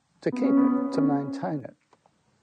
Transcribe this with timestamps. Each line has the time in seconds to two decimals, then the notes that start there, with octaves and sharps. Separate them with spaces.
0.32 B3
0.45 C#4
0.57 B3
0.94 C#4